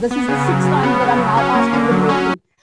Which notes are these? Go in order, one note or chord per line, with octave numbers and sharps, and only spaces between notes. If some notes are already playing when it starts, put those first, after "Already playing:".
B3
C#3
F#3
C#3
B3
C#3
F#3
C#4
A#3
D3
F#3
C#4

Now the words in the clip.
This is the sixth time that I'm now asking the question